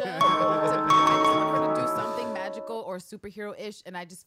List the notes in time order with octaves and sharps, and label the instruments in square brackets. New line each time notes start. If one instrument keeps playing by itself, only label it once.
[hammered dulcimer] D#3 G#3 D#4 A4 [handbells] C#6
[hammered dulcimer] D#3 G#3 D#4 A4
[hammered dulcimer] D#3 F#3 A3 C#4 [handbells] C#6
[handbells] C#6
[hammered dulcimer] D#3 F#3 A3 C#4 [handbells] C#6
[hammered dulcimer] E3 B3 E4